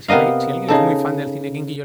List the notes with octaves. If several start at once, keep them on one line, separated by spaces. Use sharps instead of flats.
C3 B3 A#4 D#5 F5
C#3 D#4 A4